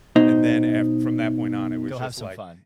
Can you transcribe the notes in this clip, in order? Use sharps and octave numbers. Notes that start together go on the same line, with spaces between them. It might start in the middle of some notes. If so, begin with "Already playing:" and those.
B2 D#4 C5